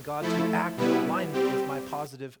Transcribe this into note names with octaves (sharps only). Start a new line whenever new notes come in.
F3 A3 E4 A4
B2 G3 B3 E4 B4
G3 C4 G4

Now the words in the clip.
God to act in alignment with my positive